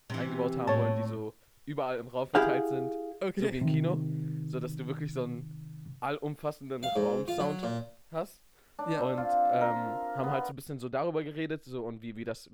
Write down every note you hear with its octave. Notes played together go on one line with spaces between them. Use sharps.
C3 E3
A2 C#5 A5
E4 G4 G#4 F5 F#5
C3 D#3
F5
G#2
F4
F#3
A#2
D4
C4
F4
A#4
B3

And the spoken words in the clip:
eingebaut haben wollen, die so überall im Raum verteilt sind, so wie im Kino, so dass du wirklich so einen allumfassenden Raumsound hast. Ja. Und ähm, haben halt so ein bisschen so darüber geredet, so und wie, wie das,